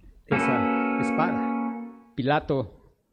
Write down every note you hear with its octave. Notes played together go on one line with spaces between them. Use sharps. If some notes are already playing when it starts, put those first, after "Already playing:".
A#3 C#4 F#4 A4 B4